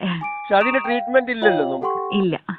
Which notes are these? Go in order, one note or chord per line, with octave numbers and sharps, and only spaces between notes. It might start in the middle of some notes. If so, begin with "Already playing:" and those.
G#5 D6 D7
A#5 C#6 D#6 D7 E7 F7
F5 G5
F4 C#5 D#5 F5 G5 F#7
G4 A4 F#5 G5 C6 C#6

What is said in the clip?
പക്ഷെ അതിന് ട്രീറ്റ്മെന്റ് ഇല്ലല്ലോ നമുക്ക്. ഇല്ല.